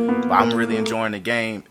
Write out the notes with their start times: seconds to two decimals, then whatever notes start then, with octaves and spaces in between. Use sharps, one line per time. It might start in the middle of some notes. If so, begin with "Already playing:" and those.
Already playing: A#3
0.08 B3
0.39 A#3
0.71 A3